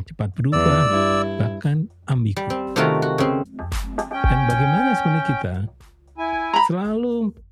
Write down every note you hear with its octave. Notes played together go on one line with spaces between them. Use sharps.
E2 D5 E6
G2 E4
G3
C4
C3 D#3 A3 F4 F#4 A#4
F#4
C#3 C4
C#4 G5
E4 G#5
A#5 B5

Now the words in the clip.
cepat berubah, bahkan ambigu. Dan bagaimana sebenarnya kita selalu